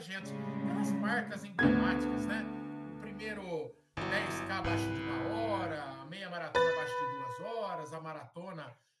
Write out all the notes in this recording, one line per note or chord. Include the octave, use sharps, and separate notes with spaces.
A2 C#3 G3 G#3
D2 B3 G#6
G1 G2 E3 F#3
C2 G#2 E4 B4 D#7
B4 A6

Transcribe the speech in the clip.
gente. Aquelas marcas emblemáticas, né? O primeiro 10K abaixo de uma hora, a meia maratona abaixo de duas horas, a maratona